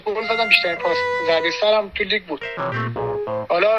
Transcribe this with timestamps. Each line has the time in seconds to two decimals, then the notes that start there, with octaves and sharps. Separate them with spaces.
0.22 F5
0.80 B4
2.41 A#4 C5 E5
2.57 C3 E3 F3 C#5
2.72 A#2 A3 C4 G4
2.96 B1 A#2 G#4
3.27 A2 C5